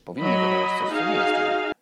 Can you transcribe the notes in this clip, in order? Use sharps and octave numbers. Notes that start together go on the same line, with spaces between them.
F#3 D#5 B5
D#4 F#4 G#4 F5